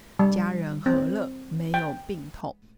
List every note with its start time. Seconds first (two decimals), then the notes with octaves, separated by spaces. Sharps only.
0.19 G3
0.86 C4
1.74 G5